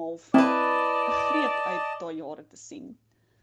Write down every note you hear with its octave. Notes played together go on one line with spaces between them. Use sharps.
C4 E4 B4 D5 D#5 A5